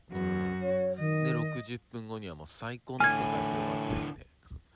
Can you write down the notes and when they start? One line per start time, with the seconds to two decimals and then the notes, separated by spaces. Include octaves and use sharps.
0.11 F#2 F#4
0.62 C#5
1.00 D#3 D#5
3.00 A2 D3 E3 G#5 F6 G#6